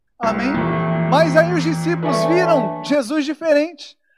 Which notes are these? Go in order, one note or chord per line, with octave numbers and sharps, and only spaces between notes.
C2
F2 A#2 E3 A3 A#3 G4
A3 C#4 D4 B4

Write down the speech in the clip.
Amém? Mas aí os discípulos viram Jesus diferente.